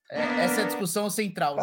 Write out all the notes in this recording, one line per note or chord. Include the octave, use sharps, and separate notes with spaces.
A#3 B3 D4 A#4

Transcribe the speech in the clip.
É, essa é a discussão central, né?